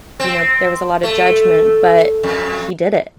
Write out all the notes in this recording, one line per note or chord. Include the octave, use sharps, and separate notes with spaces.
C4
A3
F2